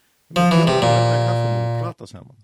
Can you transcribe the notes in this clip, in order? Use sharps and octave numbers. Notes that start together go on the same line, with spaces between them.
F3
E3
C3
A#2